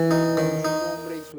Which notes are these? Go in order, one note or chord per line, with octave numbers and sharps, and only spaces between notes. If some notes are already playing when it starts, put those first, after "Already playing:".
Already playing: E3
D#4
D#3
D#4